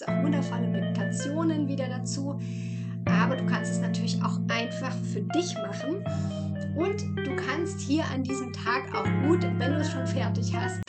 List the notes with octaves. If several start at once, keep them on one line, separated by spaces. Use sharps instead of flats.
A#2 F3 A3 E5
D5
D5
D#5
D5
C5
A#2 F3 A3 D5
D#5
D5
D5
D#5
F5
E5
D#5
G2 D#3 E5
D#5
D5
G#4
G4
F#4
G4
G4
G4
A4
G#2 F3 G#3 G#4
F#4
F4
F4
E4
D#4
E4
F4
F#4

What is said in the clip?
es auch wundervolle Meditationen wieder dazu. Aber du kannst es natürlich auch einfach für dich machen. Und du kannst hier an diesem Tag auch gut, wenn du es schon fertig hast,